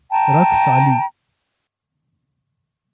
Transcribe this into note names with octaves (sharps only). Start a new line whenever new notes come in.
G5 A5 A#5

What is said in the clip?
रख साली।